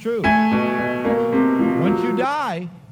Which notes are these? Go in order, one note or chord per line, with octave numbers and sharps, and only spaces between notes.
A3 G#5
B2
B2
A#3
C3
F3
F#3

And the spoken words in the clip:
true. Once you die,